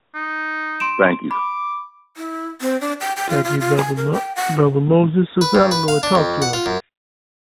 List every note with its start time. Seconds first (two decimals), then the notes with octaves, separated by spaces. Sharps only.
0.15 D#4
0.80 C6 D7 E7
1.31 B5 D6
2.17 E4
2.61 C4
2.81 D4
3.01 G5
3.17 G5
3.30 F4
3.44 F4
3.61 F4
3.78 G#5
3.97 A#4
4.12 G5
4.36 F#5
5.41 B4
5.55 G2
5.71 B4
5.88 F5
6.03 D4
6.15 F2
6.42 F#5
6.53 F4
6.66 F#2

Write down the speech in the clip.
thank you. Thank you, Brother Mo- Brother Moses. Sister Eleanor, talk to us.